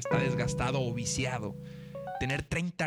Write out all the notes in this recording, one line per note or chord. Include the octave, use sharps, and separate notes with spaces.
C#5
C#2 C#3 E3 G3 B4
C#5
F#5
G5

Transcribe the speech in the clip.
está desgastado o viciado. Tener 30